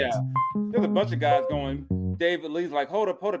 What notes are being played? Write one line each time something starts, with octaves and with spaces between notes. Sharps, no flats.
C3
C6
G#3
G#3
A#2
C5
D2
F#2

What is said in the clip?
Yeah. There's a bunch of guys going. David Lee's like, hold up, hold up.